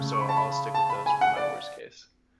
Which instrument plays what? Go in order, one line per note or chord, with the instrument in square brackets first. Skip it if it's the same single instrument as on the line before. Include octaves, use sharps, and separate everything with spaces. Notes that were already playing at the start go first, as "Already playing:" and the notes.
Already playing: [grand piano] C#3 A3
C#6
B5
A5
B5
A5
B5
G#5
F#5
D5